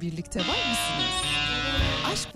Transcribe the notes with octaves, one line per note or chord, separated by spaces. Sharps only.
D#4 F5
F#4
D3
B2 D#3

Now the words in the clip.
birlikte var mısınız? Aşk